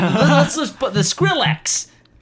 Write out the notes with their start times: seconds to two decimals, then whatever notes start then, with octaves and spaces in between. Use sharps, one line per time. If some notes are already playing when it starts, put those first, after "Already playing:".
0.21 E3
0.96 D#3
1.21 D#3
1.46 D#3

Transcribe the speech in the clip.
Let's, let's just put the Skrillex.